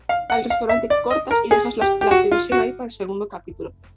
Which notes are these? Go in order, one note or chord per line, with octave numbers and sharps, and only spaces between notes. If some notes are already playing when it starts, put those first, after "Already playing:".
F5
F#5
F5
E5
D5
D#5
A#4
G#4
G4
G4
F#4
F4
F#4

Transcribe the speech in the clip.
al restaurante cortas y dejas la, la, tensión ahí para el segundo capítulo.